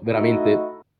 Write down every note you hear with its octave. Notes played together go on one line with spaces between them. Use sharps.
A3 D#4 E4 F#4 A4 D#5